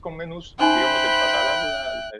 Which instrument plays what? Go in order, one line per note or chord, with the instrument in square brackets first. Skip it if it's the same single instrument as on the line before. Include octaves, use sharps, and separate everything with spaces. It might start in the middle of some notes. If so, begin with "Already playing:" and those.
[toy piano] C#4 D#4 G#5 [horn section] C5 B5 [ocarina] E5 [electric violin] G5 F#6